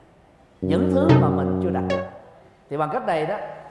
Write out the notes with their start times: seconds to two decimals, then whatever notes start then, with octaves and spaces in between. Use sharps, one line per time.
0.63 F#2
1.09 C3 D#4 A4
1.90 C#5